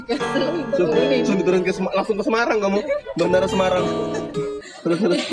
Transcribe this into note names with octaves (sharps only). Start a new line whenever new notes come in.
D3 F#3 A#3 G4
E2 E5 A5
D1 A4
G5 A#5
G#2 E3 A#3
D4
G#4